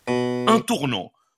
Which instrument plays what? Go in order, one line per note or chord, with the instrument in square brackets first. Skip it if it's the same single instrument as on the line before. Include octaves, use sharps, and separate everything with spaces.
[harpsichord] B2